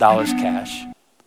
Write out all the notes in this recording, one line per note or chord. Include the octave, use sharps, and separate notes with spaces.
F#3
D4
B3